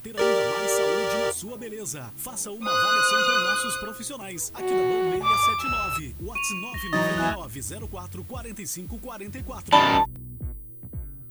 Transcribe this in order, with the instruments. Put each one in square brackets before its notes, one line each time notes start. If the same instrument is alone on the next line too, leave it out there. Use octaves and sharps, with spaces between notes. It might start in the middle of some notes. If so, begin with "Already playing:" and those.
[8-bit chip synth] G4 A#4 D5
[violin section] C5 D#6 F#6
[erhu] F#4
D6
E6
[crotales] C#6 F7 [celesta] D#7
[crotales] A#6 G7
[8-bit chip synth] E3 F#3 D#5 [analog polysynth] D#4 [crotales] D#6 G#6 [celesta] A6
[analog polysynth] E4 G#5 [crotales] F#6 G#6 E7
[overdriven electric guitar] F#2 D#3 [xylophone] D5 B5 [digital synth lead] A5